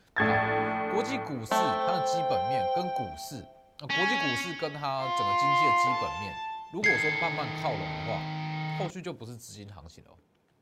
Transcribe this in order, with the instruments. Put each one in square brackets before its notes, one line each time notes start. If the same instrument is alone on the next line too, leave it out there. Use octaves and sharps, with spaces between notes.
[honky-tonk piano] A#1 A2 G#6 A6
[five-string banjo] A3 [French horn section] C5 [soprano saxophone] G5
[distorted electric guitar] C#4
[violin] F4
A5
[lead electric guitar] D#3 A4 [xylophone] G#6 C7